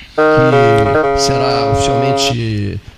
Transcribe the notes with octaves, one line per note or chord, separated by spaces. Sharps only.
D#3
C#3
C#3
D#3
C#3